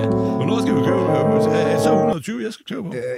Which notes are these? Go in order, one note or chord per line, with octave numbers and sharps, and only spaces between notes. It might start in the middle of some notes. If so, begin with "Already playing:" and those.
Already playing: A2 C4 C#5
F#3
A2
C4
A2
C#4 C5
D#3
A3
D#3
C#4
D#3